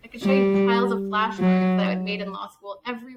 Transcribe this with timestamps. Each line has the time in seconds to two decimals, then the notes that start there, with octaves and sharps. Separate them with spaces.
0.23 G3
1.39 F#3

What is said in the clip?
I could show you piles of flashcards that I had made in law school, every